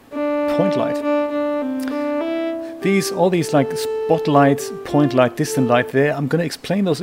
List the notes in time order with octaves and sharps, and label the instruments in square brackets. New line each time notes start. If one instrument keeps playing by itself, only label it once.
[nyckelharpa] D4
D4
D4
C4
D4
E4
G4
A4
G4
F4
A4